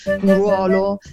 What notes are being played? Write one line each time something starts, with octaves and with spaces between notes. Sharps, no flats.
G2 D5
G2 D5
G2 D5
G2 E5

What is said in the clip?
un ruolo